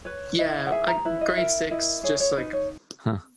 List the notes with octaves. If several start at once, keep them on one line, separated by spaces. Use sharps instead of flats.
B4 C#5
E4 D#5
F#5
G#4 E5
A#5
E4 B4
D#5
A#4 E5
E4 D#5
G#4 C#5
C#5
D#4 B4
C#5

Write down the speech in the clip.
Yeah, I, grade six, just like Huh.